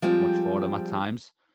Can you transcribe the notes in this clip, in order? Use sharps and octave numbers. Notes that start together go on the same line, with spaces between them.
F3 G3 G#3 C4